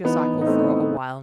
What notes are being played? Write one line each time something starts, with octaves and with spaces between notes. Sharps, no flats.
E3 B3 D#4
A2
D#4
A3 C4
E3